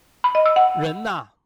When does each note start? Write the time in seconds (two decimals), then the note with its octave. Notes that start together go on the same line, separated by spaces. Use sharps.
0.24 B5
0.35 D#5
0.46 E6
0.56 F#5